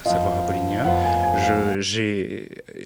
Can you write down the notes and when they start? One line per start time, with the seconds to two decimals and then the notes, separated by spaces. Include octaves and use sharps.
0.05 F2 F3 B3 F4 D#5
0.84 F2 F3 B3 F4 F#5
1.04 G#5
1.23 G#5
1.43 F5